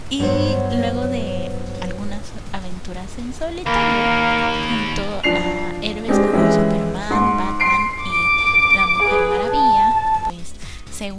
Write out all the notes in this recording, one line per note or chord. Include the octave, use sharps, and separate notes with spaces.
G2 F#3 B3 C5 C#5
D#2 A#3 B5
F3 D4 C7 F7
G#3 C4 D4 G4
E3 G#3 C#4 E4 G4
G#2 C6
C6 C7 D7
D6
G#4 B4
A5